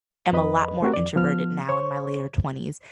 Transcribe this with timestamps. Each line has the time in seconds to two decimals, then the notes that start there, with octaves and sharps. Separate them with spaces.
0.33 F2 B4 D#5 B5
0.82 A3 C4 F#4 G4 A#4
0.94 F2 D5
1.16 F3 B3 F6
1.69 C5 C#5 C#6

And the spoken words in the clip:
am a lot more introverted now in my later 20s.